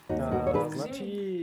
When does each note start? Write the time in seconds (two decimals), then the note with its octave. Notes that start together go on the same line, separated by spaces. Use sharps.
0.09 D#2 D#4 F#4
0.31 D#3 F#4 A#4
0.47 C#5
0.54 D#3 G#4 B4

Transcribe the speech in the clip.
А, значи,